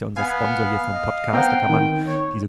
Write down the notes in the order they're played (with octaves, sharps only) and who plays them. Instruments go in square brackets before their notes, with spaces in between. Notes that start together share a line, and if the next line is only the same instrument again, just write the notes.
[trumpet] B3 [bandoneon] F5 [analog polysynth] G#5
[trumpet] D#5
[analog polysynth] B3 C4 [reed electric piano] F#5 A#5 [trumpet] G5
[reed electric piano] D#3
[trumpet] C#5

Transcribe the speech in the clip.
ja unser Sponsor hier vom Podcast. Podcast. Da kann man diese